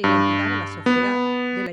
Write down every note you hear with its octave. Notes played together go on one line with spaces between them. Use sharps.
G2
B3